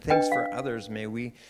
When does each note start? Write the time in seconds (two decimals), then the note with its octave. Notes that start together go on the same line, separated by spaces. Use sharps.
0.10 D4 B4 D#5 G5
0.32 F5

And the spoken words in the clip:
things for others. May we